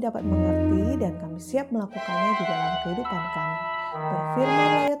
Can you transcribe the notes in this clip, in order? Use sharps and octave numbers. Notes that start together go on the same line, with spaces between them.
F2 D#4
E5 G5 C6
F#5
E5 B5 E6
D#3
G#4